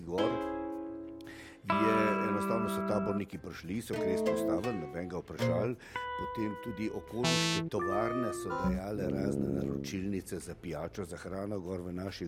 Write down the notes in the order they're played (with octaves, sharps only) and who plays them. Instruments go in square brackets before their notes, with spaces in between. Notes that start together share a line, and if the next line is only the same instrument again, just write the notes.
[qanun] C#4 E4 G#4 C5
[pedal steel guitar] G3 E4
[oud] A3 D#4
E2 E4 C5
F#4
A#2 G#4 C5
[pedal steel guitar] B4
[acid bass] E3 [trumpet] A3
[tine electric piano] F4 D6 A6
[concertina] D#5
C4 B4 F6
[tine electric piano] C2 F#3
[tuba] C#2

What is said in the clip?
gor, je enostavno so taborniki prišli, so kres postavili, noben ga vprašali, potem tudi okoliške tovarne so dajale razne naročilnice za pijačo, za hrano gor v naši